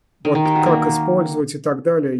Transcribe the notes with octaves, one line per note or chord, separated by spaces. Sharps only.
D#3
D#3
G4
F#4
A#3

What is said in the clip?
вот как использовать и так далее.